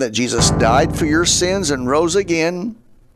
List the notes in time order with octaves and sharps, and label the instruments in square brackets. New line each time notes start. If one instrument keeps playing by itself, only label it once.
[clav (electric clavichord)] A1 E2 G2 D3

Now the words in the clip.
that Jesus died for your sins and rose again.